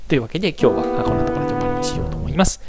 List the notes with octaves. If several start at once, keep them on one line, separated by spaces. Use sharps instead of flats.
A#3 B3 E4 G4
A#1 A#2 D3 E4
D3
D1 D#2